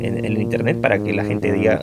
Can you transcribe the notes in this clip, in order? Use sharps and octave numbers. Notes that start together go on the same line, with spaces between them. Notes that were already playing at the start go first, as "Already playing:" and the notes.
Already playing: A#2
G#2
F#2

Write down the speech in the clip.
en, el internet para que la gente diga,